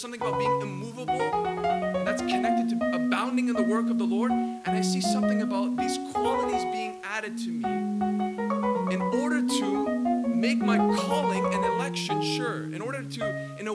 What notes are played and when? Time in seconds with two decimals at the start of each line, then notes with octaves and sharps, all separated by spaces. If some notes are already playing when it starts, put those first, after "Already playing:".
0.21 C#3 B4 B5
0.33 B4 B5
0.45 B4 B5
0.95 D#3
1.08 F#4 F#5
1.19 A#4 A#5
1.33 F3 G#4 G#5
1.44 F#4 F#5
1.57 G#4 G#5
1.64 F5
1.70 F#3 F#4 F#5
1.82 D#5
1.94 C#5
2.06 B3 D#5
2.19 F4 F5
2.31 F#4 F#5
2.44 A#3 F4 F5
2.81 B3 D#5
3.18 B3
3.55 A#3 D#5
4.30 F#4 F#5
4.66 F#3 F#4 F#5
5.04 G#3 F4 F5
5.23 D#5
5.41 B3
5.78 C#4 F#4 F#5
6.15 B3 G#4 G#5
6.25 A#4 A#5
6.34 B4 B5
6.43 G#4 G#5
6.52 F#4 F#5
7.26 A#3
7.63 G#3 F#4 F#5
8.01 F#4 F#5
8.19 F#4 F#5
8.38 G#3 A#4 A#5
8.50 C#5 C#6
8.63 B4 B5
8.75 F#3 A#4 A#5
8.87 C#5 C#6
9.00 B4 B5
9.12 B3 A#4 A#5
9.49 C#4 B4 B5
9.62 G#4 G#5
9.75 G#4 G#5
9.86 B3 D#5
10.05 F4 F5
10.24 A#3 C#5
10.42 D#5
10.61 G#3 F#4 F#5
10.70 F4 F5
10.79 G#4 G#5
10.89 A#4 A#5
10.98 F#3 C#5 C#6
11.10 A#4 A#5
11.23 A#4 A#5
11.35 B4 B5
11.44 C#5 C#6
11.54 B4 B5
11.63 A#4 A#5
11.72 F3
12.09 D#3 G#4 G#5
12.47 D#3
12.84 C#3
13.21 C#3 D#5